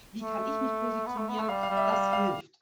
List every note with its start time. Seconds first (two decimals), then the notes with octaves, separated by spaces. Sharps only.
0.21 A3
1.06 B3
1.17 A3
1.28 B3
1.38 A3
1.49 G3 F5
1.63 F5
1.70 G3
1.77 E5
1.92 F5
2.13 F5